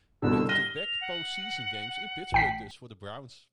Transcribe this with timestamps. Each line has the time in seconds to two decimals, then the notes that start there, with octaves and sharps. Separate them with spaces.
0.22 C2 B2 D3 E6
0.49 F6 A#6 D#7 G7
0.77 F7
1.01 F#5
2.32 A1 G5 B6